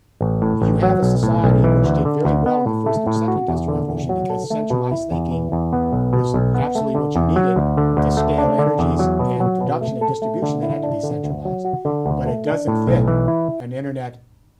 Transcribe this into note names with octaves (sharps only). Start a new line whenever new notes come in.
A1
A2
A1
F#3
B1
A2
B1
E3
D2
D3
D2
B3
A2
A3
A2
F#4
E2
D3
E2
F#3
A4
A3
B2
E4
E2
E3
E2
B3
B1
B2
B1
B3
A3
D3
E2
F#3
D2
D3
D2
A3
D4
D3
E2
F#3
B2
F#3
B2
A3
A4
A3
D3
E4
D4
D3
D2
F#3
F#4
D3
D2
A3
D4
A2
B1
E3
E4